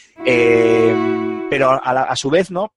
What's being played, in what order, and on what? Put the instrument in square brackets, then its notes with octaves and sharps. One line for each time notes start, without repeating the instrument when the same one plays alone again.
[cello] E4 F#4